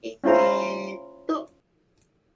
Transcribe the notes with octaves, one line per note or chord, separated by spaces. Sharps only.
C#4 E4 F4 C5 A#5